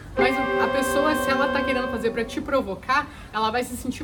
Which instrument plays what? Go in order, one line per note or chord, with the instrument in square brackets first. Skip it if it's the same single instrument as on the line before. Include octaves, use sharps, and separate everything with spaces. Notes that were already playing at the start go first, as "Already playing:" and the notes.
[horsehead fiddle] B3 C#5 [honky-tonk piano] C4 G4 C7 [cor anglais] C5